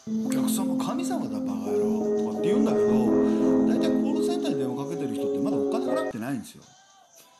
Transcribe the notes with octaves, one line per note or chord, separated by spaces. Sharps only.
A3
C4 D#4
A3
C4 D#4
A3
C4 D#4
A3
C4 D#4
A3
D#4 G#4 D#5 F#5
A3
D#4 G#4 D#5 F#5
A3
D#4 G#4 D#5 F#5
A3
D#4 G#4 D#5 F#5
A3
C4 E4 G#4 D#5
A3
C4 E4 G#4 D#5
A3
C4 E4 G#4 D#5
A3
C4 E4 G#4 D#5
C#4
G#4 C#5 F#5
C#4
G#4 C#5 F#5
C#4
G#4 C#5 F#5
C#4
G#4 C#5 F#5
F#4
C5 D#5 F#5